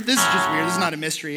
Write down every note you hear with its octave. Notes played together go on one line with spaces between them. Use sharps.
A2 F#3 C#4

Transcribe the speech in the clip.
This is just weird. This is not a mystery.